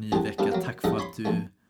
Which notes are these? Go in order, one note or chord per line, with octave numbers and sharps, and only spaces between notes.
C2 E3 D4 G4 G#4 F#5
G3 A#3 B3 D4 E4
F#3 A#3
E2 G2 D#4 A4 D#5 F#5
C#5 B5 C6
A#1 A3